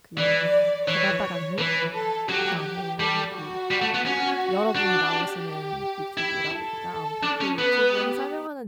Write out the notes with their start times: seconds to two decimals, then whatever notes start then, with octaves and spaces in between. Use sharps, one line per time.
0.18 E3 D5
0.88 E3 C#5
1.59 E3 B4
1.95 A4
2.29 F#3 G4
3.00 G3 A4
3.35 F#4
3.71 G3
3.82 A3
3.94 B3
4.06 C#4 F#4
4.76 D4
5.12 G4
6.17 E4
6.52 A4
7.23 D4
7.41 C#4
7.58 B3 B4
7.93 G4